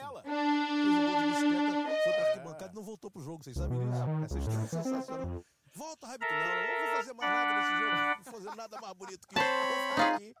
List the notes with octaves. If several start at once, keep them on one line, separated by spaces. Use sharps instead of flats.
D4
D#5
C#2
B2
D#3
C#2
A2
E3
C4
C4
F2
A4 A#4 E5 A#5
D4 D5 F#5 B5
C4 C5 C#5 A5 B5
D#4 F4 G#4